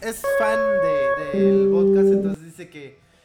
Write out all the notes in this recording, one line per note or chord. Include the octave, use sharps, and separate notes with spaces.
C#5
G3